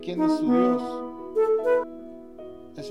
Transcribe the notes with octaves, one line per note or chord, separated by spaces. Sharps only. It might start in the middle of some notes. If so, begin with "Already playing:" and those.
D#4
B3
A4
B4